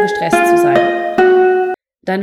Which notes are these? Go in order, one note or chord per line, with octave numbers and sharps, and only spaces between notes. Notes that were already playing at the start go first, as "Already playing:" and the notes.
Already playing: G#4
F4
D#5
F#4